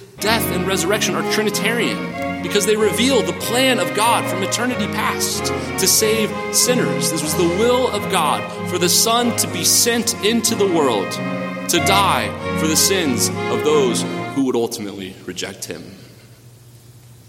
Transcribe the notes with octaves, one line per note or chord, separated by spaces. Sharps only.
F2 C#3 F#3 A#3 D#4 F#4
C#3 G#3 D#4
F4 G#4
C3 F3 A#3 D#4 G#4 C5
A#4 C#5
F#2 F3 A#3 C#4 C#5 F5
A#4 C#5
F#2 D#3 F#3 C#4 G#4 C5
A#4 C#5
C3 F#3 C4 D#4 C5 D#5
C5 D#5
A#2 G#3 C#4
F#2 D#3 G#3 D#4 A#4 C#5
F#4 A#4
F2 C3 D#3 A#3 C#4 F4 G#4
F#4 A#4
F#2 D#3 G#3 A#4 C#5
G#4 C5
C#3 F3 A#3
F2 D#3 G#3 G#4 C5
G#2 F3 A#3
C5 D#5
G#2 F3 G#3 G#4 C5
G#2 F#3 C4 D#4 G#4 C5
F#4 A#4
F#2 F3 A#3 C#4 F4
F4
A#2 F3 A#3 C#4
C5 D#5
C3 F#3 C#4
F#2 D#3 A#3 D#4 C#5 F5
C5 D#5
F#2 F3 G#3 C#4 A#4 C#5
G#4 C5
G#2 F3 A#3 C#4 F#4 A#4
F4 G#4
A#2 F3 C4 D#4 F4
F4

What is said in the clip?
death and resurrection are Trinitarian because they reveal the plan of God from eternity past to save sinners. This was the will of God for the Son to be sent into the world to die for the sins of those who would ultimately reject him.